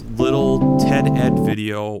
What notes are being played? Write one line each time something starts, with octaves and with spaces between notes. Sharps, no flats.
C3 C4 E4
G3
D3 C4
A3
D3
F#3 A3